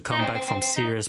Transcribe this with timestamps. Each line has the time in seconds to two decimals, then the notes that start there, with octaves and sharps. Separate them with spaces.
0.11 D#4
0.20 C4
0.34 C4
0.48 C4
0.62 C4
0.76 D#4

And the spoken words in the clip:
come back from serious